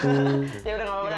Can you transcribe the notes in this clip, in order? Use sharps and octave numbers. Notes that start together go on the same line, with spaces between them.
C#3